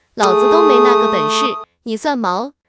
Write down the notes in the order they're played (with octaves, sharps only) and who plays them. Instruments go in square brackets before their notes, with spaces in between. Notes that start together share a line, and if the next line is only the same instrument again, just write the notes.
[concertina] A3 D#6 [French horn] G#4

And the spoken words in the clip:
老子都没那个本事，你算毛？